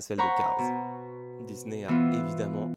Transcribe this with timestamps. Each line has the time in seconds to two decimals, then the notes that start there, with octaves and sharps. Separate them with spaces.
0.18 C5 F#5 A#5 B5 C#6
0.59 B2
1.88 E3 B3 F4